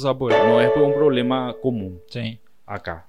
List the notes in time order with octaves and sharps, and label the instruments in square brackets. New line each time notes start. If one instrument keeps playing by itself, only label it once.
[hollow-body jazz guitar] A4 C#5 D5 E5 A5